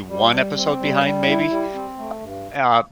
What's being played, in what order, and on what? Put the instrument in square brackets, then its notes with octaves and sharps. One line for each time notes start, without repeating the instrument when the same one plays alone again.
[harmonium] G3
G3
C4
G3
G3
E4
G3
C4
A3
G2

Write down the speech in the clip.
one episode behind, maybe. Uh,